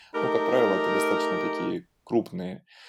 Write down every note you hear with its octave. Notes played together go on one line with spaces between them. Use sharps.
A3 D#4 G4 A#4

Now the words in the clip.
Ну, как правило, это достаточно такие крупные